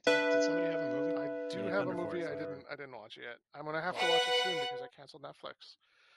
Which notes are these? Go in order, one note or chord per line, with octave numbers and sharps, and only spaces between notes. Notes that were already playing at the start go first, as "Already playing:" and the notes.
D4 B4 E5
B4 F#5 F#6